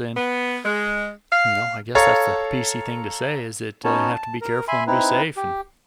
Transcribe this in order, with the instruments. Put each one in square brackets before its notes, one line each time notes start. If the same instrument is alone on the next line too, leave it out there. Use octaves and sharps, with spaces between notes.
[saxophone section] B3
G#3
F5
[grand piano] A4 C#5 F5 A#5
[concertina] B3 C#4 D#4 F#4 C#5 A5
A5
A#4
E5 G#5 B5 C6
C4 D#4 E4 B4
G4